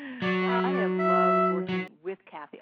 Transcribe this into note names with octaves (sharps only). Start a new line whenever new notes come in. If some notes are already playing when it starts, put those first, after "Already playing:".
F#3 D5
E5
D5
E5
F#3